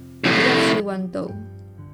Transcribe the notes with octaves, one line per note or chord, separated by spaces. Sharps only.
C2 A2